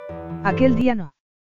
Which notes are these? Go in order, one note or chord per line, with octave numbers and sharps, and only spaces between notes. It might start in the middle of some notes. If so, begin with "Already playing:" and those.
Already playing: B4 D5
E2
E3
G2 A4 C5